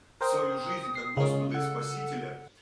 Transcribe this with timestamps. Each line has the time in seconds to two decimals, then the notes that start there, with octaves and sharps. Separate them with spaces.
0.21 A#4 C5 G5 D#6
0.95 C7
1.17 C#3 G#3 C#4 F4
1.52 A4 F#5 C#7